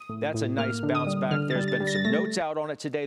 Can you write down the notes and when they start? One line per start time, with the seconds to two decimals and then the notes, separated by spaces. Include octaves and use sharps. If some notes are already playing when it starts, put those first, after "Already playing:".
Already playing: D#6
0.09 A2
0.34 A2
0.58 A#3 F6
0.83 D3
0.95 D#6
1.07 G3
1.31 D3 F6
1.50 A6
1.55 G3
1.68 A6
1.80 G3
1.87 A#6
1.95 A6
2.05 A3 A#6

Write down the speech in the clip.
that's a nice bounce back. There's been some notes out on it today.